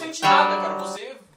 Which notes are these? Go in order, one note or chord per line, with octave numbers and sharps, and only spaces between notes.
F#3 G3 D4 C#5 G5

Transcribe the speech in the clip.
não sente nada, cara. Você,